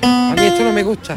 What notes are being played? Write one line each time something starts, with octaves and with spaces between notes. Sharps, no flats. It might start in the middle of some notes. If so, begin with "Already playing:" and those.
B3
F4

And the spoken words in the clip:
A mí esto no me gusta.